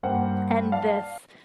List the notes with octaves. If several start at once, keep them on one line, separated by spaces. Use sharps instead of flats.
G2 A#3 C5 F#5 G5
D5 F5 A5